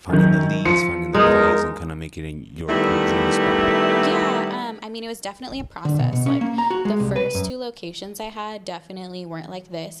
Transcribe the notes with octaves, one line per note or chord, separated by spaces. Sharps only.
F#2 D#3
F3 C#7
E2 G#3 D#4 A#4
D#3 G3 A3 B3 E4
D3
B2
B2
C#4
A#3
A#5
F#4
G#3
C2
B4
F#2